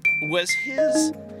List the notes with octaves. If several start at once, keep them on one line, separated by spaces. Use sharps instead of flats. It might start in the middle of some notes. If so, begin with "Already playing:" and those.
D7
C7
D#5
D#4